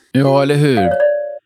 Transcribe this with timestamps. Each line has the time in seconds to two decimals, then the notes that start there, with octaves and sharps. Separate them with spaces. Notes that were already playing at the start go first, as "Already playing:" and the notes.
0.27 F#4
0.32 C#5
0.77 F#4 F5
0.80 C#5
0.85 D5
0.91 C#5
1.00 D5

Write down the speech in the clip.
Ja, eller hur?